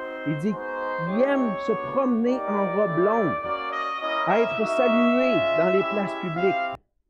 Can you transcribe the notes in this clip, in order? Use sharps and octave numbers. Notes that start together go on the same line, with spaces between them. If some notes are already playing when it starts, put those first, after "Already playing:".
Already playing: C4 D#4 F#4 C5
G#3 B3 D#4 F#4 C5
A3 C4 D#4 G4 C#5
B3 D4 F#4
A#3 D#4 G4 D5
A3 C#4 E4 G4
A#3 C#4 F#4 D5
D#5
A#3 C#4 E4 D#5
E5
A#3 D#4 F#4 E5
G#3 C#4 F4
G#3 C#4 E4 G4 E5
E5
C4 E4 G4 F5